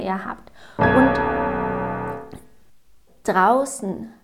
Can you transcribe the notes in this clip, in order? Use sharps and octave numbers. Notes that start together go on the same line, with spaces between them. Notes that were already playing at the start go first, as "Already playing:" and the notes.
D#1 B1 G#6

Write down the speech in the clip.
ihr habt. Und draußen